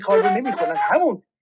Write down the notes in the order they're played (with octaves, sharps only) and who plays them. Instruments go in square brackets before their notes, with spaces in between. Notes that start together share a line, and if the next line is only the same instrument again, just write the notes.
[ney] A4
F#5
G5
F5
G#5